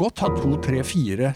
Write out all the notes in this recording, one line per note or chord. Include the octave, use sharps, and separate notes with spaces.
E1 E2 F3 A#4 B5 D#6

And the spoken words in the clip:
godt ha to, tre, fire